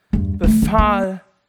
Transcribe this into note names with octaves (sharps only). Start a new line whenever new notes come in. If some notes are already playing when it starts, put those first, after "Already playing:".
E2 G2
E3 A3
E3
A#3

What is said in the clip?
befahl